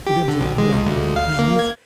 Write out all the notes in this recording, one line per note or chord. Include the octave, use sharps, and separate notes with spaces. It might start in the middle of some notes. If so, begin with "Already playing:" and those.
G4
D3
B1
G#3
C#2
D2
F5
A#3
G#6